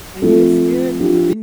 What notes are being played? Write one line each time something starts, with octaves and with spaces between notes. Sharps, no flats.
F3 A3 C4 A4
F3 D4 G4